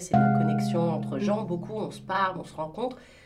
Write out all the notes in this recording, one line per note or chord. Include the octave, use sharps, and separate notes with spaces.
C3 G#3 F5 F#5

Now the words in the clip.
C'est de la connexion entre gens, beaucoup. On se parle, on se rencontre.